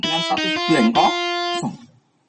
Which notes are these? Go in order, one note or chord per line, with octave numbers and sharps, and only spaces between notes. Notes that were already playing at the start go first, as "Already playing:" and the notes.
E4
D#4
F4
F4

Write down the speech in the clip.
dengan status blank kok. So.